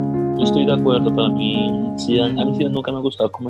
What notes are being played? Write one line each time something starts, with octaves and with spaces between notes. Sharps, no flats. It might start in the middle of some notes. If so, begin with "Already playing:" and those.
Already playing: C#3 G#3 F4
F4
G#3
C#3
C#3
G#3
G#3
G#3
C3
G#3